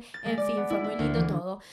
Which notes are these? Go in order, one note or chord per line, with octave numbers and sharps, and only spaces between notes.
A6
G#3
D5
B3
E4
E4
D2
E3